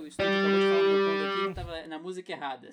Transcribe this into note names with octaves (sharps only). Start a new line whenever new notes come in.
G4 D5